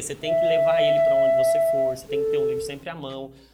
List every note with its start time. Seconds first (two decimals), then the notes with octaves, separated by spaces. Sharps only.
0.23 E5
2.09 A4